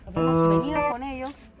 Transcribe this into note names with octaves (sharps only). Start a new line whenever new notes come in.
E3
D4